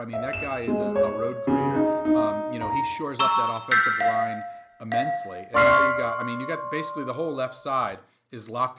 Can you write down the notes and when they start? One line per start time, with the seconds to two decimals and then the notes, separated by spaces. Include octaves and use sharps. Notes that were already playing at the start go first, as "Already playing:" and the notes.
0.13 E5
0.33 E7
0.68 G#3
0.96 C#5
1.47 C#3
1.74 D#4
2.05 D#4
2.61 A#5
3.19 A#5 C#6 E6
3.71 E6 F6 G6 A6 B6 C7
4.00 F5
4.92 F5
5.54 D5 C6 C#6 F6 B6 C7